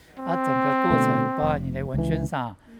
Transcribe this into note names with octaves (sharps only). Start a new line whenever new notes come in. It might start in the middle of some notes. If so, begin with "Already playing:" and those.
C4
B2 D3 A3
F1
C#2 E3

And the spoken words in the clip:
啊，整个过程，包括你的文宣上，